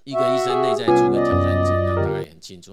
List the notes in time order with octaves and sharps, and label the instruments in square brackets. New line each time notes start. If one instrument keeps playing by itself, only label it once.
[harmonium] F#4 E5
[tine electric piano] G4 G#4
[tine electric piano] C2 B3 C#4 [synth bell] F4 [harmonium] G#5
[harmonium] D5 D#5
[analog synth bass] F#2
[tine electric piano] G1 G4 A#4